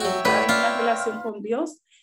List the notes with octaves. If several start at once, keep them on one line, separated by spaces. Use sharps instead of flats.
F#3 F#4 C#5 E5 G5
A2 D3 B4
D4 F4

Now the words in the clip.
y entrar en una relación con Dios.